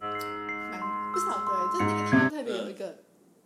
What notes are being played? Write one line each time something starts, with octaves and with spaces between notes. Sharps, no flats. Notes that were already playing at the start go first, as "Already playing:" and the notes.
Already playing: G#2 E6 F#7
C7
C7
C6
E6
C6
G#2 C#7
C3 G#6